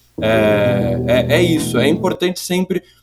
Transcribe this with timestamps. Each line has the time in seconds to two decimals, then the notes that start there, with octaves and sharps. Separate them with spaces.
0.18 E2
0.34 G3
0.50 E1
0.65 B2
0.81 E2
0.96 G3
1.13 E1
1.29 B2
1.45 E3
1.61 A2
1.77 A2
1.92 A3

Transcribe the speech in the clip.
é, é, é isso. É importante sempre,